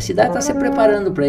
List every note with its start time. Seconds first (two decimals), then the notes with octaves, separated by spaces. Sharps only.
0.18 D3
0.27 F3
0.36 C#4
0.45 D4
0.54 C#4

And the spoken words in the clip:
cidade está se preparando para